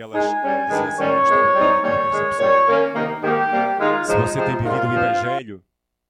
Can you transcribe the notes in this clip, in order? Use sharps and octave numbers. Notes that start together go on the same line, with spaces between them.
A#2 G#3 D#4 G#5
G2 G3 C#4
G2 D#3 G#3 D#4
D#3 G3 C#4 C#5
A#2 G#3 C4
G#2 G3 C4 D#4
D#3 G3 A#3 C#4 C#5
D#3 G#3 C#4
A#2 G3 C#4 C#5
D#3 A#3 C#4
C3 D#3 A#3 D#4
G#2 D#3 A#3 G4
C3 G3 A#3
D#3 G#3 D#4 F4
C#3 F3 G#3 D#4
C3 F3 G#3 C4 D#4
G#2 G3 A#3 D#4 F4
G2 F3 C4